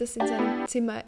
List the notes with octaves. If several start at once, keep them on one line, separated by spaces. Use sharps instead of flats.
D4 G4
B3 E4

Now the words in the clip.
das in seinem Zimmer